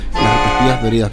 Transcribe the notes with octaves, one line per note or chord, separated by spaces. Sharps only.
F3 D4 G#4 F#5 A5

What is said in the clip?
las respectivas veredas.